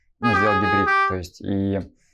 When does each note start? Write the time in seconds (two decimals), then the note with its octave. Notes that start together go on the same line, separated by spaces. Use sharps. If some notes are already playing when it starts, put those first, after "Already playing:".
0.24 G#4
0.35 G4
0.46 G#4
0.62 G#4
0.87 G4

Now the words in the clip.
ну, сделать гибрид. То есть и